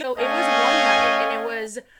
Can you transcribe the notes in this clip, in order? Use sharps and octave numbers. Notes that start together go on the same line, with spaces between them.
A3 C#4 D#5 F5 G5 G#5